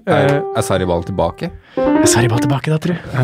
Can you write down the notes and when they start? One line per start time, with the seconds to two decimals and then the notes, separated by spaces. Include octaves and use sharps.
0.18 G4
1.77 C4
1.86 D4
1.95 D#4
2.04 F4
2.35 D4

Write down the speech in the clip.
Er, er Sarri-ball tilbake? er Sarriball tilbake da, tru?